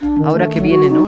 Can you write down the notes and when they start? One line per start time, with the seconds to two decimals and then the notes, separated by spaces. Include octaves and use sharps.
0.02 D4
0.18 D#3
0.34 A3
0.58 F#3
0.70 F#4
0.90 D#4